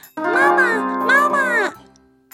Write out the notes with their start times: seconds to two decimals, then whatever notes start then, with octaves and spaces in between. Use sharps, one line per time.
0.17 D#4
0.24 F4
0.33 G4
0.41 G3 F4 G#4
0.71 C4
1.01 G3
1.30 G3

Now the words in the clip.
：“妈妈，妈妈！”